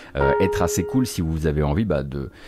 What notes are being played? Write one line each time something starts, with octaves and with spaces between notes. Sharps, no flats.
G#4 A#5 F6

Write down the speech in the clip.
euh, être assez cool si vous avez envie bah, de,